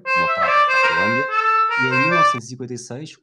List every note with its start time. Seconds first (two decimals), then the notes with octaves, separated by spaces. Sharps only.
0.07 C5
0.28 E5
0.43 C5
0.48 D5
0.69 C5
0.83 A#4
0.88 C5
1.30 A4
1.70 A#4
1.91 C5
2.11 D5